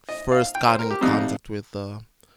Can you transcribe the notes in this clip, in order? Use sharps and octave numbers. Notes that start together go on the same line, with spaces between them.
D#5
F5
G5
C5
A#4
G4
F2 C3 G3 C4 D#4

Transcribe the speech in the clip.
first got in contact with the